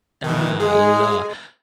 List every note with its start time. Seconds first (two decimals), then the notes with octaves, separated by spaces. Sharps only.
0.24 D#3 E3
0.60 G#3 G#4